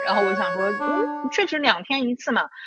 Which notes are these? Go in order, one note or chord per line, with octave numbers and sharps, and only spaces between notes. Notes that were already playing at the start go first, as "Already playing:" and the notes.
Already playing: C#5
F#5
C#5
C#5
D4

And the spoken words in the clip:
然后我想说，嗯，确实两天一次嘛，